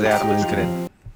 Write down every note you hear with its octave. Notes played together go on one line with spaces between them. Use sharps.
D#4 G4
D#4
F3
C4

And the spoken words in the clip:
é a arma secreta.